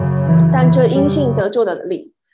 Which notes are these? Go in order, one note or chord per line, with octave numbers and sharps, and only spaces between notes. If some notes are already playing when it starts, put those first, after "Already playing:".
Already playing: F#2 C#3
E3
E3
F#2 C#3 G3